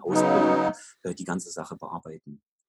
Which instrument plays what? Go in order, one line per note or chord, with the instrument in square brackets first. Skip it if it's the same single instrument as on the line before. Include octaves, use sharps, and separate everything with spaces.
[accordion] C#3 F#3 B3 D#4